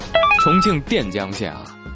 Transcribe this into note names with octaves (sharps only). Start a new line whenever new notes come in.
E5
D6
G#5
E6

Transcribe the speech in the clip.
重庆垫江县啊，